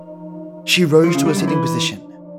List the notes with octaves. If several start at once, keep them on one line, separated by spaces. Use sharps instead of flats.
F3
C#3
G3
F#2
E3